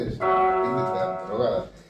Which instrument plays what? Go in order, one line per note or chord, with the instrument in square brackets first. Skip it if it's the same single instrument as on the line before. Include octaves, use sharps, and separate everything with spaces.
[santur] F#3 E5 F5